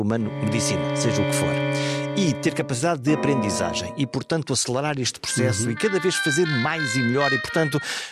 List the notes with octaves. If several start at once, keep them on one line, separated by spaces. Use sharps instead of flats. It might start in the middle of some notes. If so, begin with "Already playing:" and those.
C#3 D4
A#2 A3 C4 F#4 D#5 B5
C5
D4
G5
F4
C5
D#5
A#4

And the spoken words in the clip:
humano medicina, seja o que for, e ter capacidade de aprendizagem e, portanto, acelerar este processo uhum. e cada vez fazer mais e melhor, e, portanto,